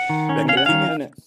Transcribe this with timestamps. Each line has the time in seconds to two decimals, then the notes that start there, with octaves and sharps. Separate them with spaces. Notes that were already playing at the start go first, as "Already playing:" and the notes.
Already playing: F#5
0.10 D#3
0.29 C#4
0.49 C#4 F5
0.57 F#5
0.66 D#3 F5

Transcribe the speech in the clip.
Wer und der hat eine,